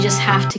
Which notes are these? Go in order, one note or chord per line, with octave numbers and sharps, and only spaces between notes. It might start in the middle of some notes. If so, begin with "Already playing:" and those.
Already playing: C3
C3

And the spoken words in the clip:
just have to